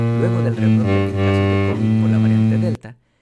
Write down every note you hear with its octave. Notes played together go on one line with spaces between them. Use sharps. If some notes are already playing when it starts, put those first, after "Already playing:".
Already playing: A#2
A2
G2
G2
A2